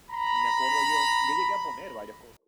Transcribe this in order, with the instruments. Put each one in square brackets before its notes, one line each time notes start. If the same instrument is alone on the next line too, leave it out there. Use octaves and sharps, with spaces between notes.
[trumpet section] A#5 B5